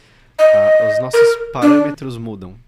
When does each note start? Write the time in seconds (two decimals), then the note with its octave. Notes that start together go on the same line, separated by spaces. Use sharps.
0.39 D#5
1.14 A#4
1.62 D4